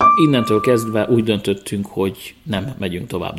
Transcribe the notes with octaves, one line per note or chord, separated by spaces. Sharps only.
D6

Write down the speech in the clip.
Innentől kezdve úgy döntöttünk, hogy nem megyünk tovább.